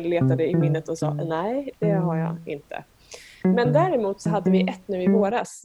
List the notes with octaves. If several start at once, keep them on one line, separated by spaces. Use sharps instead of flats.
C3
E3
D3
D3
E3
F#3
D3
E3
F#3
G3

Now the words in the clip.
letade i minnet och sa nej, det har jag inte. Men däremot så hade vi ett nu i våras